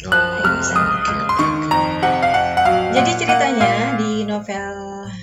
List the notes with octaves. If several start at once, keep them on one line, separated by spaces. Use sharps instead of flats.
F3 F#6
C3 F6
C#2 D#6
C#2
C6
D#3 C#6
F2 A#5
C3 F#5
F5
F2 F#5
F#5
F#3 F5
A#2 F#5
A#3 F#5
A#2 F5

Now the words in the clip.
Oh, oke oke oke oke. Jadi ceritanya di novel